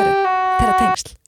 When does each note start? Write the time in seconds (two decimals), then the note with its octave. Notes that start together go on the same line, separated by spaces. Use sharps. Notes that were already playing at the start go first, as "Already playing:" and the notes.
Already playing: G4
0.24 F#4